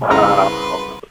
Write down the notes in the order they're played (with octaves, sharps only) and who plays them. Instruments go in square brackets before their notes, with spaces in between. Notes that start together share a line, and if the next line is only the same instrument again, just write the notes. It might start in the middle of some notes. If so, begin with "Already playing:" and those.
[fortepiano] C2 C#3 A#5 [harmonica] B4 C6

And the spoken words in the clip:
아,